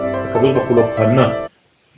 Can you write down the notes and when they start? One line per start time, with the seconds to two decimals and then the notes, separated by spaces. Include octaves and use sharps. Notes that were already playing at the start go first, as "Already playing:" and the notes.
Already playing: G2 G3 C4 D5 E5
0.14 C5
0.35 A4
0.55 C5
0.77 D5
0.97 E5
1.18 D5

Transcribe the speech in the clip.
הקדוש ברוך הוא לא פנה